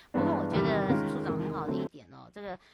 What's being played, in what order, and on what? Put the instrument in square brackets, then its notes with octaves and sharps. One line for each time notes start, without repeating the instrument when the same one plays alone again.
[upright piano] G2 E3 G#3 B3 D4
E2 C3 D#3 G3
D#3 G#3 C#4 F4 A#4
E2 C3 D#3 G#3
D3 F#3 A3 C4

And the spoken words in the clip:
不过我觉得处长很好的一点哦，这个